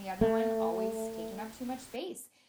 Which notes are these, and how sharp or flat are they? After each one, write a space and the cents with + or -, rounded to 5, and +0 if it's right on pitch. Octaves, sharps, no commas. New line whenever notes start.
A3 +25